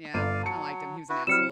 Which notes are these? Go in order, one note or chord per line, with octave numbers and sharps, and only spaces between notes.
G1 D5 F5 D#7
F#3 A5 C#7
E4 F#4 B4
F#3 G3 C4 E4 E6 F6 C#7 E7